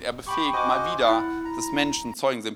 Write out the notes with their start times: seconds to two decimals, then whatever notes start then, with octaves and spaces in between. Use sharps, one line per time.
0.27 G4 G5 B5 C#6
0.53 F#4 C5 D#5 G#5 D6
1.04 E4 F#5
1.45 A#5